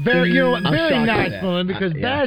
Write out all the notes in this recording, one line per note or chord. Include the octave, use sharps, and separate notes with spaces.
F3 G#6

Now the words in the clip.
Very, you know, I'm very nice, that. Melinda, because Uh, yeah.